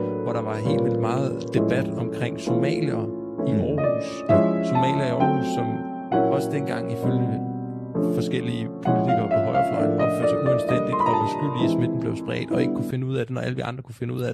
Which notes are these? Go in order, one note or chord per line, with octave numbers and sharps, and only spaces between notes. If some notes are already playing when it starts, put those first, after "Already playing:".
Already playing: A2 F#3 A#3 D4 B4
A#2 G3 A#3 C#4 F4
A2 F3 G#3 C#4 E4
E3 A3 C#4 F4
E3 A3 C#4 E4
D#5
D5
F3 G#3 C#4 E4 E5
A5
F#3 A3 C4 G5
A#2 F#3 A#3 C#4 E4 F#5
B2 G3 C4
D3 F3 A3 C#4
F3 G#3 C#4 E4 F#5
F5
E5
F5
A2 F3 A#3 D4 E5
D#5
D5
D5
D3 G3 A#3 D4 D#5
C6
B5
A#5
A5
E3 G#3 C4 E4
D3 G3 B3 E4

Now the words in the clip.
hvor der var helt vildt meget debat omkring somalier i mm. Aarhus. Ja. Somalier i Aarhus, som også dengang ifølge forskellige politikere på højrefløjen opførte sig uanstændigt og var skyldige i, at smitten blev spredt og ikke kunne finde ud af det, når alle vi andre kunne finde ud af